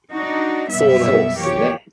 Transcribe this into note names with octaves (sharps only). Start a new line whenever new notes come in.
D4 D#4 F#4
F#2 B2 G3 B3 E5
E3 A#3 G4 C#5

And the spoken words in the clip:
そうなるそうっていう。ですね。